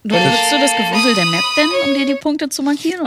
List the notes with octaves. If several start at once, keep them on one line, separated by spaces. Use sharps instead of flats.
A#3 A4
B5 D#6
C#5